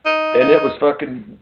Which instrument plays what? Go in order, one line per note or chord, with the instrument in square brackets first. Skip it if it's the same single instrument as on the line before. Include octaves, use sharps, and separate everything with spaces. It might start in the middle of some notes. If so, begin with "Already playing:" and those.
[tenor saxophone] D#4
D#4